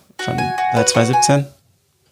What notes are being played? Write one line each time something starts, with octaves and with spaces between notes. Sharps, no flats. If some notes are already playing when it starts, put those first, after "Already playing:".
F#4
G#5
F#4
B4
F#4
G#5